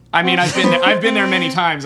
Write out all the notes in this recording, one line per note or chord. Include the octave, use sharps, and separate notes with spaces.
C4 F#4
C4
B3 C5
C4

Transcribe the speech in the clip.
I mean, I've been there, I've been there many times.